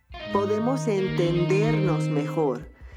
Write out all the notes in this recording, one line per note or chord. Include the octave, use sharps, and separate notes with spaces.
F4
G#2 D#4
D#3
D#3 A#3
C4
D#4
F4
D#4
C4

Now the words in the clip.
podemos entendernos mejor.